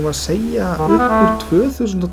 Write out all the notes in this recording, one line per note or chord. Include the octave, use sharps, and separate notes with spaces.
D#3
E4
B3
A3